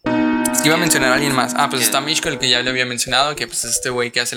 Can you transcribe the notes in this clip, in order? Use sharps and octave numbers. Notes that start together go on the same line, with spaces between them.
B2 D#4